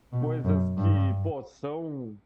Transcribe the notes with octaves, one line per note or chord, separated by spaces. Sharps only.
B2
F#2
G2